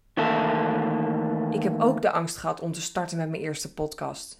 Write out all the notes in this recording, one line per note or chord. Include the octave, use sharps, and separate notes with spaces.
D#3 E3 A3 A#3 E4 A4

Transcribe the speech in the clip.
Ik heb ook de angst gehad om te starten met mijn eerste podcast.